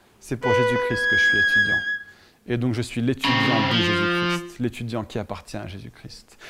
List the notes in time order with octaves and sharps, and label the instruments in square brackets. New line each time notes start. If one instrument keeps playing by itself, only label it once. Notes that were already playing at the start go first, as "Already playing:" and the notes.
[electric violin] B4
G#6
[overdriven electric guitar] C#3 C4
F3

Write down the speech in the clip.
c'est pour Jésus-Christ que je suis étudiant. Et donc je suis l'étudiant de Jésus-Christ, l'étudiant qui appartient à Jésus-Christ.